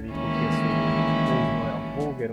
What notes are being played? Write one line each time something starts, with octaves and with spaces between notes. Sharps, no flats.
D#3 E3 G#3 A#3 C#4 E4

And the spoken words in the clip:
dijo que su pug no era un pug, era